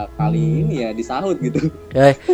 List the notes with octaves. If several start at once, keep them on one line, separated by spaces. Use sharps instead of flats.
D#3
E3
D#3
D#3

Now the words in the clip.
kali ini ya disahut gitu.